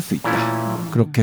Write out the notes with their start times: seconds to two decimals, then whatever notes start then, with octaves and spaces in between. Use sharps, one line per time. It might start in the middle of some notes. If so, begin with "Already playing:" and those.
0.24 A#2 E3 A3 C#4 E4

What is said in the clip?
수 있다. 음. 그렇게